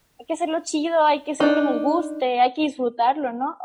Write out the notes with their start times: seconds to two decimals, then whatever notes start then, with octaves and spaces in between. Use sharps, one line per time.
1.40 D4 D#4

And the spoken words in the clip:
hay que hacerlo chido, hay que hacer que nos guste, hay que disfrutarlo, ¿no?